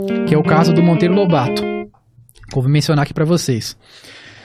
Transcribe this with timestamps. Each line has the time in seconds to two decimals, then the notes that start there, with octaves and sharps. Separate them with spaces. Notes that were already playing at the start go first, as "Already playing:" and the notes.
Already playing: G3
0.10 A#3
0.27 F3
0.45 F3 G3
0.61 A#3
0.78 D#4
0.95 G#3 A3
1.13 D4
1.30 D4
1.46 G#3 F4
1.63 F4